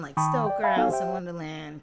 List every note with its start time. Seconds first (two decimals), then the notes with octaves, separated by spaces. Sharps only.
0.17 D#3 G5 A5 B5 C#6 D#6
0.46 D5 G5
0.63 E5 F5 G#5 B5
0.76 B3 D#4 F#4 A4 F5 G#5
0.89 G4 C5 E5 G5